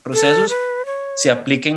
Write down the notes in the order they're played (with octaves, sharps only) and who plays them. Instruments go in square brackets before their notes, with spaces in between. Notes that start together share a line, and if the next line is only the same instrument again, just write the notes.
[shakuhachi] A4
B4
C#5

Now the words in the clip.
procesos se apliquen